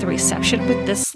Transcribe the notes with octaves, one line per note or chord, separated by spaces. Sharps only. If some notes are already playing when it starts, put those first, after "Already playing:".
Already playing: F2 C3 G3 C4
B4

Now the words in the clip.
the reception with this